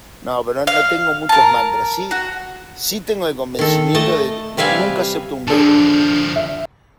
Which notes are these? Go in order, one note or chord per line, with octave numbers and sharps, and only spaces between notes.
F5
A#4 A5
F#4
D#3 A4
A3 D#5 A5
C3 G3 B4 E5 F5 G#5
D3 F3 D4 G#4 A4 A5
E5